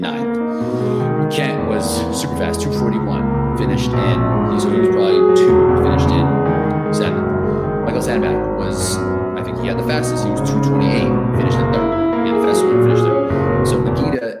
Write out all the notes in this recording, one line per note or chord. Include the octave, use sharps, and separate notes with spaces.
A#3
A#3
D#4
B2
G#3
D#3
D#3
G#3
E2
A#3
E2
E2
G#3
G#3
C#2
C#2
A#3
C#2
B2
B2
A#1
A#1
G#2
F#3
F#3
F#3
G#4
F#3
E1
E2
C#3
E2
G#3
D#3
D#3
G#3
F#2
F#1
G#3
D#3
G#1
F#3
G#1
G#1
F#2
F#2
B3
F#2
B1
A#3
B2
D#4
G#1
C#3
C#3
G#1
B2
B2
F#1
A#3
E4
E4
A#3
G#4
F#3
A#2
G#4
C#4
F#1
B2
F#1
E2